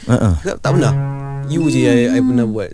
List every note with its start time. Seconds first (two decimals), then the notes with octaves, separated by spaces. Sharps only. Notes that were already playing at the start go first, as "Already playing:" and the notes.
0.65 C#3
1.60 E7